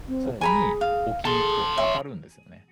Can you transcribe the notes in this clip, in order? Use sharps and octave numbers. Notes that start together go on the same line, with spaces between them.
C4
G#4 G#5 A#5 B5
F5
G#4 A4 A5 C6
C#5 E5